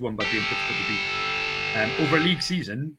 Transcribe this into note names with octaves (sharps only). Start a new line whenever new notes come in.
G4 A4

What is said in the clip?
won by being difficult to beat. Um, over a league season